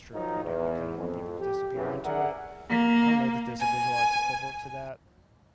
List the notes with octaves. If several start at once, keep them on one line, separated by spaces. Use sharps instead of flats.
D#3 F3 F#3 D#4
E2
F2
G4
F#2 C#3 E3
G#4 A#4 D5 E5 F#5
A#3
G#5